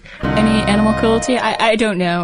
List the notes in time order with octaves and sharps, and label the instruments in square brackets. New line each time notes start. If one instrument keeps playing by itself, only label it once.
[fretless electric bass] C2 [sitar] A#2 D3 [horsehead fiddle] D#5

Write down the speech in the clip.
any animal cruelty. I I don't know.